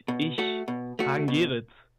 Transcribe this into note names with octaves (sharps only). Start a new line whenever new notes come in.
B2
A3 F#4
B2
A3 F#4
B2